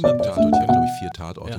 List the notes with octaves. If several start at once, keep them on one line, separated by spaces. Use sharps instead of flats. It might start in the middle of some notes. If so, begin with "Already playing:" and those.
B2 D5
D5
A3 D4 E5
F#5
B2 F#5